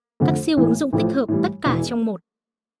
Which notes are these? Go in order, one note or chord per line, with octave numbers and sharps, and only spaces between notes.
F2 D3 A3
A1 A2 E3
A1 A2 F3 A3
A2 E3 G3
E1 E2 E3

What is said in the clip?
các siêu ứng dụng tích hợp tất cả trong một.